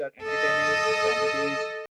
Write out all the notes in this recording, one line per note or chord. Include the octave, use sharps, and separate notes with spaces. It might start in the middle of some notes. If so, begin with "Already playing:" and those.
A4 D#5